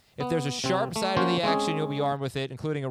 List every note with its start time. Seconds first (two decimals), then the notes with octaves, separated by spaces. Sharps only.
0.21 B3
0.64 C3 C4
0.96 A3
1.16 F3 A#3 C#4 F4 F#4 C5
1.43 G#3 C4 C#4 G#4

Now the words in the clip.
If there's a sharp side of the action, you'll be armed with it, including a